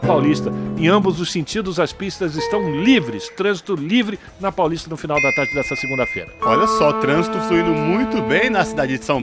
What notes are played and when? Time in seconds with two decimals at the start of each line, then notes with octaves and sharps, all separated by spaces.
0.03 C3 G#3 B3 C#4 D4 F#4
2.38 A#4
5.16 C7 D#7
6.42 A3 A4 C#6